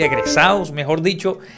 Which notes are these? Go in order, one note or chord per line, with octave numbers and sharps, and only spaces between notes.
A4
C5
D4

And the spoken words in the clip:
egresados, mejor dicho,